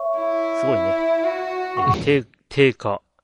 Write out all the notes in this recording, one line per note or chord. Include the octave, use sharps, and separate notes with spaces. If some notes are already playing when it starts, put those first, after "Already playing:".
Already playing: C#5 E5 C#6
E4
F#4
F#5 C#6